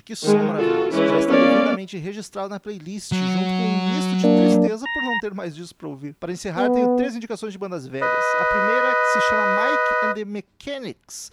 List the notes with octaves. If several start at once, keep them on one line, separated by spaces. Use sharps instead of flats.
D#3 G#3
F4 F#4 A4
E3 G#3 C#4 E4 B4
G#3 A#3 B3 C#4 D5 F5
F#3
A#3 D4
A#5
B3
B4 D#5